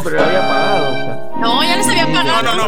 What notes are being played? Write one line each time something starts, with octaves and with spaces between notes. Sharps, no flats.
C#3 F3 G#3 A3 G5
E1 C4 D#4 A#5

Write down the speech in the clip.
pero le había pagado ya. No, ya les había pagado. No, no,